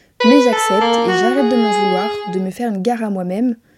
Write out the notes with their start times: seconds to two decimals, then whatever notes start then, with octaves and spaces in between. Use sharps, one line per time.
0.21 B4
0.53 A4
0.81 A#3
1.08 F#4
1.37 G#4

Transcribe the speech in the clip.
mais j'accepte et j'arrête de m'en vouloir, de me faire une gare à moi-même,